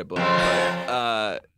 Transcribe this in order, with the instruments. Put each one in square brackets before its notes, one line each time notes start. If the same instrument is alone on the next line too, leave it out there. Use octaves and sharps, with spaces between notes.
[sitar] F2 C#3 C4